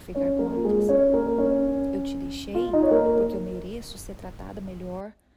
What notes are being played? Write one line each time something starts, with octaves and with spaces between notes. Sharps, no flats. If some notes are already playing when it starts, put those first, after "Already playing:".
C#4 C#5
A#3 A#4
F4
G#3 G#4
C#4 C#5
A#3 A#4
C#4 C#5
F4 F5
D#4 D#5
C#5
A#3 A#4